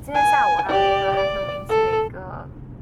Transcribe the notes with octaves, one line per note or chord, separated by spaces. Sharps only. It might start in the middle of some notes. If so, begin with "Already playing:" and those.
G#5
G4 D5
D5
A4